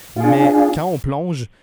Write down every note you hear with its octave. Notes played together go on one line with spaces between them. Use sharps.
D4 F4 G#4